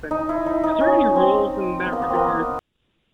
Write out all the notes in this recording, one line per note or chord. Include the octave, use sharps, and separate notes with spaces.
D#4
E4
D#4
D#4
C#4
C4
B3
A#3
B3
C4
A#3 B3